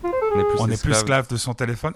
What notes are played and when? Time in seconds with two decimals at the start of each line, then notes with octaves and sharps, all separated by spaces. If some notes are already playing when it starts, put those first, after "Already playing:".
0.04 F4
0.13 C5
0.22 A4
0.31 G#4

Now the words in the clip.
on est plus on est plus esclave de son téléphone.